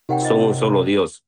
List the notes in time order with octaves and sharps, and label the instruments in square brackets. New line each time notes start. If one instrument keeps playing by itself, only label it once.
[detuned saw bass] C3 [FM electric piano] D#4 A#4 C#5 [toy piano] G4 F#5 G5
[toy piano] F4 D#5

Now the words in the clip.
son un solo Dios.